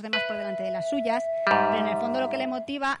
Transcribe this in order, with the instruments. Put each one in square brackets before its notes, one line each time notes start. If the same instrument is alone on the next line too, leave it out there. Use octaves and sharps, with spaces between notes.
[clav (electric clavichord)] B4 [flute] E5
[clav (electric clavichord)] G#2 G3